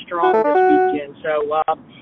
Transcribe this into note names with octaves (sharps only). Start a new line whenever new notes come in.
F#4
A3
D4
F#4